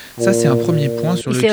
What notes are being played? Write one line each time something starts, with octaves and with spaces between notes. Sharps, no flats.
A#2
A#2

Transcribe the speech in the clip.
Ça, c'est un premier point sur lequel...